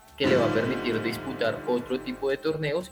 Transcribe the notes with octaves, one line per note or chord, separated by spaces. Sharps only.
G#2 D3 F3 G3 A3